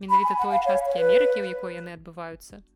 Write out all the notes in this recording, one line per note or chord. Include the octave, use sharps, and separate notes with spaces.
B5
G#5
F#5
F5
C#5
C#5
B4